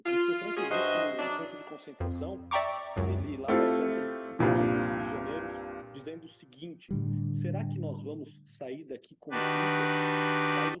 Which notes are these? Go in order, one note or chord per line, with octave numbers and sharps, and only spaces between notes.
F4
G#3 C#4 F#4 G#4
G2 F#4 C5 D#5 E5
F#3 D4
F2
D5 E5 G5 A#5 C#6 D6
C#2 F#2
A3 C4 E4 F4 G4 A4
C2 G2 A#2 F3
A2 D3 G3
D#3 D4 F#4 G4 B4